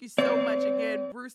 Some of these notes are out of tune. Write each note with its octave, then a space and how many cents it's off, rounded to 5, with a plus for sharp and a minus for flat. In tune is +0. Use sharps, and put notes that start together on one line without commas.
C4 -10 D5 -45